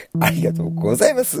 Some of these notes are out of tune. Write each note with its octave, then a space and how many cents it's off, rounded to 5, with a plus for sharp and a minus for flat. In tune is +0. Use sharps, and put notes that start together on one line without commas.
E3 +0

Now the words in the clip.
ありがとうございます。